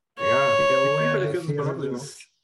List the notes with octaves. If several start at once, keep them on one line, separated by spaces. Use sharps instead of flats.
C#5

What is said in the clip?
Pegar. Eu é a defesa, defesa dos Broncos,